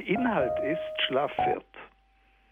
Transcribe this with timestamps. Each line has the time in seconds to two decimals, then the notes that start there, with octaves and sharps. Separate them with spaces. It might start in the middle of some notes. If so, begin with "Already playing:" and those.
0.16 F5
0.39 D#5
1.39 F#5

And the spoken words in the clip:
Inhalt ist, schlaff wird.